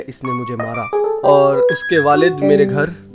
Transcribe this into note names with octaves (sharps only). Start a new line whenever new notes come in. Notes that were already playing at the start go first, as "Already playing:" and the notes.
C#6
D#5
D6
G#4
A4
G4
B4
G#6
F#4
G3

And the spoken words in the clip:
इसने मुझे मारा। और उसके वालिद मेरे घर